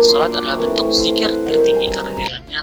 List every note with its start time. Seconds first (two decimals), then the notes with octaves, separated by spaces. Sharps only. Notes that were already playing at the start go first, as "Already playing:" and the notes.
Already playing: A#2 F#3 A#3 D4
0.09 C6
0.31 D6
0.55 E3 A3 C4 E4 C#6
0.77 C#6
1.00 C6
1.22 F#5
1.46 G2 D#3 F#3 F#5
1.61 G5
1.76 G#5
1.91 A#5
2.07 A#5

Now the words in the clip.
sholat adalah bentuk zikir tertinggi karena di dalamnya